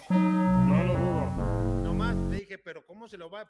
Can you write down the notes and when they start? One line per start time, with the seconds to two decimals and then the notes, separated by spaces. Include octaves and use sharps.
0.10 F#3 D#4
0.46 B1 C3
0.93 F2
1.36 F#1 A2
1.82 F#2